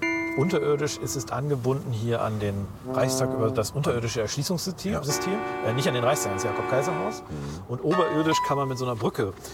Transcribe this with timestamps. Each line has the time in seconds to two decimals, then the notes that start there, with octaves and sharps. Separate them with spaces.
0.02 E4 C7
2.85 C3
5.08 A#2 D4 F#4
7.91 C#5 D#5 A5
8.31 B5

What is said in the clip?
unterirdisch, es ist angebunden hier an den Reichstag über das unterirdische Erschließungssystem, Ja. System, äh, nicht an den Reichstag, ans Jakob-Kaiser-Haus. Mhm. Und oberirdisch kann man mit so einer Brücke,